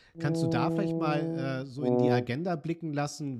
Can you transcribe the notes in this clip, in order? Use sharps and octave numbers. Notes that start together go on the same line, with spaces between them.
E3
B2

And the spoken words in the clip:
Kannst du da vielleicht mal äh, so in die Agenda blicken lassen?